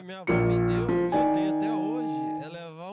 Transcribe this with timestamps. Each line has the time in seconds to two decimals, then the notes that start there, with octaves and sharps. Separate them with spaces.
0.27 A#1 A#2 F4 C#7
0.89 F3
1.12 D#3 D5 G#5